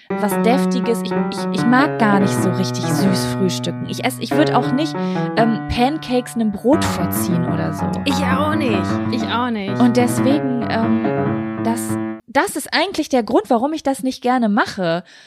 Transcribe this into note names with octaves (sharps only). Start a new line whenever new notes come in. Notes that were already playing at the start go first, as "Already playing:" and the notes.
G3
F#3
F#3
F#3
F#3
G3
F#3
D3
C#3
C#3
C#3
B2
A2
B2
E3
D3
C#3
B2
C#3
D3
F#3
E3
D3
G2
F#2
G2
A2
B2
G2
F#2
F#2
F#2
G2
A2
A2
G2
A2
A2
G2
B2
A2
B2
A2
C#3
G2
A2
C#3
G2
A2
A2
A2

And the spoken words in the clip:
was deftiges. Ich, ich, ich mag gar nicht so richtig süß frühstücken. Ich esse, ich würde auch nicht ähm, Pancakes einem Brot vorziehen oder so. Ich auch nicht. Ich auch nicht. und deswegen, ähm, das, das ist eigentlich der Grund, warum ich das nicht gerne mache.